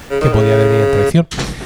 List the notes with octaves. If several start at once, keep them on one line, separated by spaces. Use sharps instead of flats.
C#3
D#3
C#3